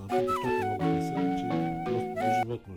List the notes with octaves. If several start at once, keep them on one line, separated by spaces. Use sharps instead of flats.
B3 F#4 C#5 F#5
E6
B5
B3 F#4 A4 A5
F#5
E3 C#4 E4 A4 F#5
F#3 C#4 A4
E3 B3 E4 B4
A3 F#4 B4
E5
B3 A4 C#5 F#5